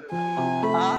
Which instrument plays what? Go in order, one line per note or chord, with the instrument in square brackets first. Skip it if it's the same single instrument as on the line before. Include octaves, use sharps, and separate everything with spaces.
[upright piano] F3 [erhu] G#5
[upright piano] C3
[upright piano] A3 [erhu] B5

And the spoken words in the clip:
לאכול. אה?